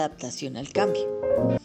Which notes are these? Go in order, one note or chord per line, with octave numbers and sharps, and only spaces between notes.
G#4 C5
C5
C#5
A#2 F#3 C4 C5 D#5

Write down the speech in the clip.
adaptación al cambio.